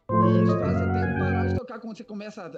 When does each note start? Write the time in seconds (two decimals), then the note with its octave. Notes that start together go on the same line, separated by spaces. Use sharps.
0.09 A2 F3 A3 C5
0.22 C#5
0.36 C#5
0.49 D#5
0.62 F#2 C#3 F#3 A#3 E5
0.76 F5
0.89 F#5
1.02 G#5
1.16 F#2 C#3 F#3 A#3 G5
1.33 F#5